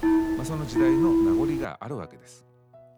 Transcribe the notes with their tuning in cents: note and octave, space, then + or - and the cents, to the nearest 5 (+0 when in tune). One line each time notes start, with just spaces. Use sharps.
E4 -30
E4 +5